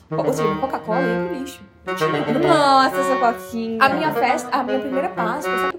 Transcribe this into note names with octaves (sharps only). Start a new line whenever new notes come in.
D#3
D3
D#3
F3
F#3
D#3
D3
D3
D3
F#3
F3
D3
A#3
B3
G#3
F#3
F3
F#3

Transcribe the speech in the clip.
Co- Ou seja, minha Coca-Cola ia pro lixo. Não tinha. Eu não tomava. Nossa, essa coquinha. A minha festa, a minha primeira Páscoa, sabe